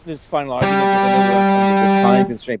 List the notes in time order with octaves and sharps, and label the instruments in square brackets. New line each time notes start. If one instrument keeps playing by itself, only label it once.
[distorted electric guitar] G3 G4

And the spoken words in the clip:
this final argument because I know we're un- under the time constraint,